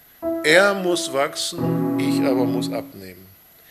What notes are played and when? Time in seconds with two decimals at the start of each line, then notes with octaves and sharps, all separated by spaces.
0.22 E4
1.58 B2 E3 C#4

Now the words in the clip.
Er muss wachsen, ich aber muss abnehmen.